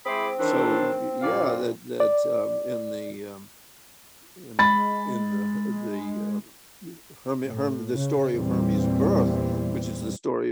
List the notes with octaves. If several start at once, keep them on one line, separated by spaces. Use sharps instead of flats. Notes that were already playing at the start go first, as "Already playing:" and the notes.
G#3 C4 E4 G#4 C5 B5 D6
C#2 D#3 E3 D4 C5
F#2 A#2 D5 F5
D5
G#3 B5 A6
A2
C#3
E2 A#2 E3 G3 C4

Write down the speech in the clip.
so yeah that that um, in the um, in in the the um, Hermes, Hermes, the story of Hermes' birth, which is the story